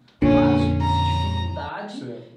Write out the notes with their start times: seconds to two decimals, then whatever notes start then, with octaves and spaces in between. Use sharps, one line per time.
0.22 F2 A#2 D3 C#4
0.81 A#5